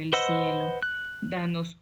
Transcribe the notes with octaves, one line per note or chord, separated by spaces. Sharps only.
B4 C5 D#5 F#5 E6
F#6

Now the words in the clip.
el cielo. Danos